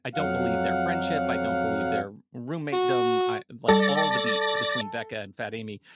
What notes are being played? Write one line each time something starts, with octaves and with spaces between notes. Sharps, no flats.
F2 F#3 F5 F#5
F#4
G3 A4 D5 A6 A#6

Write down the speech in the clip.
I don't believe their friendship. I don't believe their roommate-dom. I, like all the beats between Becca and Fat Amy